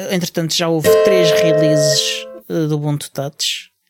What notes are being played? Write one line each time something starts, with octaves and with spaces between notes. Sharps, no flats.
A3 C5 D#5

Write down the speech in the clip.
Entretanto, já houve três releases eh, do Ubuntu Touch.